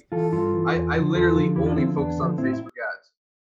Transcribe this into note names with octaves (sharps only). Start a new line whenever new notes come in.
E3 F4 A4
G2 F4 A4
E3
E2
D3 F3
E2 F4 A4
D3 F3
E2 E4 G4
D4 F4
D3 F3 C4 E4
E2 B3 D4
D3 F3
A2 C4 E4
E4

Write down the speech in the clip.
Like I, I literally only focus on Facebook ads.